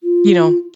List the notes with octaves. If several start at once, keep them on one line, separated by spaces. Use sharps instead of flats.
F4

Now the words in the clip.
you know,